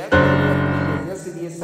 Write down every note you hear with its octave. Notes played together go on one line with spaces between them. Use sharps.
F#1 F#3 D4 C5 F#6